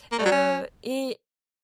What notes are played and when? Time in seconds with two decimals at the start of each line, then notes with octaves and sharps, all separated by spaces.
0.12 A#3
0.19 A3
0.25 F#3
0.32 C#4